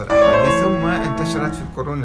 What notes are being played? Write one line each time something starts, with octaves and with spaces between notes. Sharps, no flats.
A2 D5
C#5
A3
C5
E3 C#5
A2
A2
A3
E3
G#2